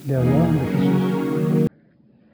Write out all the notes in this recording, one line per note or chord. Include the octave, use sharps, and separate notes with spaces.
E2 B2 A#3 D#4 G#4
C#3 F#3 C#4 F#4 A#4
D#3 F#3 A#3